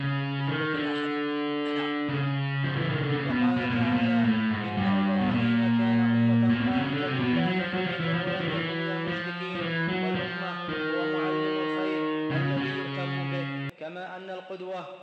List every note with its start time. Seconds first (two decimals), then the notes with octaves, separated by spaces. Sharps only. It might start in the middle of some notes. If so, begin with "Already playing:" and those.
Already playing: C#3
0.48 D#3
0.74 D3
2.09 C#3
2.64 F3
2.77 E3
2.90 D#3
3.03 D3
3.16 C#3
3.30 B2
3.57 B2
3.70 A#2
3.81 B2
3.92 A#2
4.24 A2
4.51 G#2
4.77 G2
5.20 B2
5.31 A#2
6.49 A#2
6.61 B2
6.71 C3
6.82 C#3
6.93 D3
7.06 C3
7.20 B2
7.33 E3
7.46 F#3
7.59 F3
7.73 F#3
7.87 F3
8.00 E3
8.13 F3
8.27 F3
8.40 E3
8.48 D#3
8.55 E3
9.08 F3
9.55 F3
9.61 E3
9.88 F#3
10.15 F3
10.69 D#3
12.30 C#3
12.57 C#3